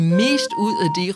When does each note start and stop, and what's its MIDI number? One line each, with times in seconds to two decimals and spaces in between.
0.10 0.46 72
0.50 0.99 82